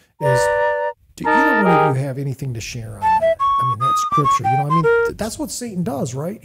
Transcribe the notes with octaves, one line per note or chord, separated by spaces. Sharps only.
B4 D5 A#5
D#4 A#4 A5 A#5
G4 G#4 A#4 D#5 G5
A5
E5
C#6
D#6
D6
C#6
G5
C6
A#4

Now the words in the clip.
is do either one of you have anything to share on that? I mean, that scripture, you know, I mean, th- that's what Satan does, right?